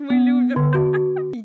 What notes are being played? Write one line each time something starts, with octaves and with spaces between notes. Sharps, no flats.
B3
D3
F#4